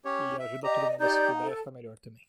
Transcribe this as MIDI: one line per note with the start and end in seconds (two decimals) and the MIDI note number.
0.05 0.36 61
0.05 0.36 67
0.05 0.36 73
0.39 0.60 76
0.64 0.87 67
0.64 0.95 74
0.64 0.95 75
0.64 0.87 82
1.00 1.47 63
1.00 1.28 67
1.00 1.28 74
1.00 1.28 91
1.42 1.59 69